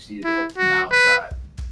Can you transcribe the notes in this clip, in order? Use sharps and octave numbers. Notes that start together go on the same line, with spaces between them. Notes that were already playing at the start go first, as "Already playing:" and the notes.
E4
F#4
B4